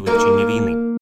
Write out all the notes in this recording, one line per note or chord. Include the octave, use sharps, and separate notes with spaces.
A#3 D#4 A#4